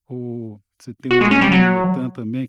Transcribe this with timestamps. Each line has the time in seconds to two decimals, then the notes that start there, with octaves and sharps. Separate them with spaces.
1.11 F#4
1.21 G#3
1.31 C#4
1.41 G3
1.52 F#3